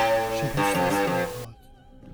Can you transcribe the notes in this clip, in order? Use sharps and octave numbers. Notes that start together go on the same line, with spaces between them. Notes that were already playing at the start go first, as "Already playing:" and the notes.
Already playing: A2
G2
F2
G2
F2